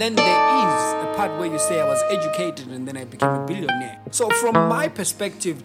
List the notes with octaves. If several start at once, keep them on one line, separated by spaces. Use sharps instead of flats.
D#4 A4 D5
D#5
C#3
G5
A#4
E3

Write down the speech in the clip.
then there is a part where you say I was educated and then I became a billionaire. So from my perspective,